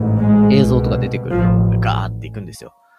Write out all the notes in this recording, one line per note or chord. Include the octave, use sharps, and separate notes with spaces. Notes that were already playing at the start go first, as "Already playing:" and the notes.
Already playing: A1 G#2
G#3
C2 B2
A1 F3